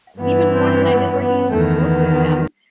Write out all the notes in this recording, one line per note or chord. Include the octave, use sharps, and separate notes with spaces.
G2 E3 B3
C4
B3
B3
E2 D#3 A3
B3